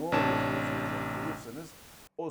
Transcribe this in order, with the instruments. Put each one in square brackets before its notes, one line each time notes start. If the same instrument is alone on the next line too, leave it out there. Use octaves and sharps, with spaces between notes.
[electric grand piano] A1 C3 D4 C#5 A5 E7